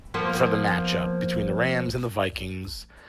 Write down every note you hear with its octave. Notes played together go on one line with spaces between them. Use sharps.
F3 A#3 B3